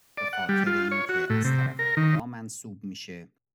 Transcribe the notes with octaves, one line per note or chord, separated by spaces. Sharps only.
D5
F#5
G3
F4
C#5
F#4
A2
C3
A#4
D#3